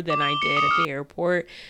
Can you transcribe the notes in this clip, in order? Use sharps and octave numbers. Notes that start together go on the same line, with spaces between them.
D6
G7
C#7
D#6
F6